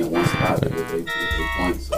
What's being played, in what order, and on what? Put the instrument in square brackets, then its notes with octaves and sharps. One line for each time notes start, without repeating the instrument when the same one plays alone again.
[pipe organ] D#2 C3 D#3 E3 D6
B2
A#4 E5 A#5 A6 A#6
E5 A#5 C#6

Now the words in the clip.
in one spot to get they get they points. So.